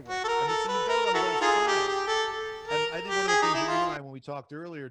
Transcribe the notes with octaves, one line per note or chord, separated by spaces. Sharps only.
F#4
A4
A#4
A4
B4
A#4
A#4
E4 F#4 A4
D#4 F4 G#4
G4
G4
A4
A#4
G4
G#4
D#4
E4
F4